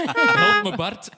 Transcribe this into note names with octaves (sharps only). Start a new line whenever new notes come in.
A#4
G#4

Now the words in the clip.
help me Bart.